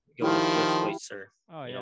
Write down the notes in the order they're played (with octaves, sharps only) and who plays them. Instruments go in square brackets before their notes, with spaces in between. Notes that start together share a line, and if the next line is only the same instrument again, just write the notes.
[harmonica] D#3 F3 [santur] E4 G4 F5